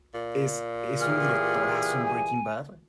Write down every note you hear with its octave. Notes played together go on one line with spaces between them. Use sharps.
A#2
E3 G4 G#4 F6
G#5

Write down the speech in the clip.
es, es un directorazo en Breaking Bad.